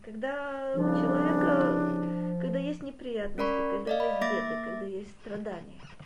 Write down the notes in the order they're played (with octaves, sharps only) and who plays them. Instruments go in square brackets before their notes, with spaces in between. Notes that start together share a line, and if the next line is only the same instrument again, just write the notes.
[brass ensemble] C2 C#3 [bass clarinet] F3 [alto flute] D4
[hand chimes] C#4 A#4 D5 B5 C#6
D5 D#5 F5
B5
A#3 E5 D6 A6 A#6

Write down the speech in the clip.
Когда у человека когда есть неприятности, когда есть беды, когда есть страдания.